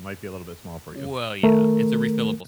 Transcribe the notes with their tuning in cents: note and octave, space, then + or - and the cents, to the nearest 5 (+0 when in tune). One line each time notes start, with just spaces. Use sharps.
D#3 +0 A3 +0 A#4 +0